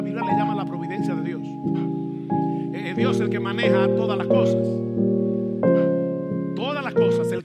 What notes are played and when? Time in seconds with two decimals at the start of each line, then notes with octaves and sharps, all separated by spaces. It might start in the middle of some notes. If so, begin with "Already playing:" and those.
Already playing: C#3 F3 G#3
0.22 A#5
0.29 C#3 E3 G#3 G#5
0.97 C#3 E3 G#3
1.64 C#3 E3 G3
2.30 C#3 E3 G3 G#5
2.97 A#2 G3
3.63 A#2 G3 C5
4.30 A#2 G3 C#5
4.96 A#2 G3
5.63 C#3 F3 G#3 C5
6.30 C#3 F3 G#3
6.96 A#2 F3 G#3 A#4